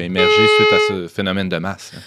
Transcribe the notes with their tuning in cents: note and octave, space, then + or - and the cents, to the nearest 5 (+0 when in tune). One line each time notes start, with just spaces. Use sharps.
G#4 +40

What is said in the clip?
émergé suite à ce phénomène de masse.